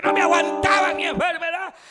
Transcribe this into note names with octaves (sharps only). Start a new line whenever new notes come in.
G3 D4 D#4